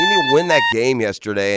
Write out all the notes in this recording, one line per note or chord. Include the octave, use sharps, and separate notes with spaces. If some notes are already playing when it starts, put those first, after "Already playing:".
Already playing: A5
A#5